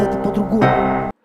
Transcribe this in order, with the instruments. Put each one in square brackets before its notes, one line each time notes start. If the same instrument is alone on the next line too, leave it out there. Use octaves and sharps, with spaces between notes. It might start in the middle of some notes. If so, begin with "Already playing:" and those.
Already playing: [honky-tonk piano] C2 C3 [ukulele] G4 A#4 D5
[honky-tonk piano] C2 C3 [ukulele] A4 C5 D#5 F#5